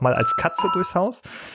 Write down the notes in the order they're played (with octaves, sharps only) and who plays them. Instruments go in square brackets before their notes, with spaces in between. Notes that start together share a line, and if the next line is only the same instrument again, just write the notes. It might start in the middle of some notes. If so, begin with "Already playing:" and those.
[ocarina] E6
[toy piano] B5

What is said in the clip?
mal als Katze durchs Haus.